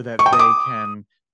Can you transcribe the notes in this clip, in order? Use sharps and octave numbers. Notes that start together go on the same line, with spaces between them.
C#6
G5
D#6
D6